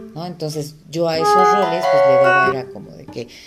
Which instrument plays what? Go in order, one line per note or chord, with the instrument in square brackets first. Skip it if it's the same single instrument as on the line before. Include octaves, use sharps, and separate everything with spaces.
[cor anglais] G#4
[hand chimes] F#5
E5 A5 B5
[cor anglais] C#5 [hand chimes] F5 F#5 B5
[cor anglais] F#4 [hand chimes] F6